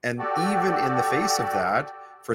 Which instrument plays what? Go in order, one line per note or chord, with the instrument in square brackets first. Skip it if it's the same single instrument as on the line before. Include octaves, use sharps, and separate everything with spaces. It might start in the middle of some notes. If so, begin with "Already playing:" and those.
[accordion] F#4 G4 A4 D5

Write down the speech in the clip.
and even in the face of that, for